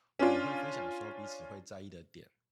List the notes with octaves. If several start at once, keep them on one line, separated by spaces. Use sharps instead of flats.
C#4 D4 F4